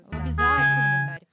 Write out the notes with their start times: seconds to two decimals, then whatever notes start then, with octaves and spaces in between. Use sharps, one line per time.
0.12 D#2
0.38 G#4
0.58 C#3 G#5